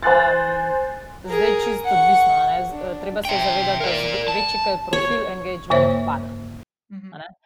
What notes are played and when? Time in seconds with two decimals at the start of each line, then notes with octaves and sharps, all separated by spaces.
0.03 C5 G#5 F#6 A6
1.26 G#4 A#4
1.85 F#5 C#6
2.72 D4
3.25 E5 G5
3.80 A#4 D5
4.28 A5
4.93 C#5
5.70 G2 C#3 A#3 C5 C#5 E5